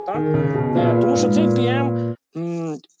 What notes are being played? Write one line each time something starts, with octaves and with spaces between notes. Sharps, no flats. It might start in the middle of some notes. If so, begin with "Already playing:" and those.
Already playing: G#4 G#5
D#3
C#3
B2
A#2 F4 B4 F5
A#2
G#2
A#2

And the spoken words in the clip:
Та? Е, тому що цей PM м,